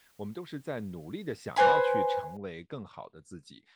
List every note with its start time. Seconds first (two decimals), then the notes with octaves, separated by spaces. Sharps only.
1.56 B4 C5 G#5 B5